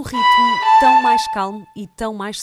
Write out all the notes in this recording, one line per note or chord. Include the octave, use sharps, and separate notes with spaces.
B5
A5